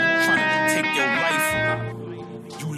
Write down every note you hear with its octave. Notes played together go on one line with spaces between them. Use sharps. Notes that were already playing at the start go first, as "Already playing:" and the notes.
Already playing: E4
D#4
D#4
C#4
E4
D#4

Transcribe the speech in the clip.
we tryna take your life. You